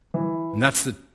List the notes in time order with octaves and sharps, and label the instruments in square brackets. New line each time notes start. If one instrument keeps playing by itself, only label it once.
[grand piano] E3